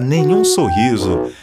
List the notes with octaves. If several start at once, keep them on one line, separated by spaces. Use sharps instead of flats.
F#4
G5
B1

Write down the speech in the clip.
nenhum sorriso,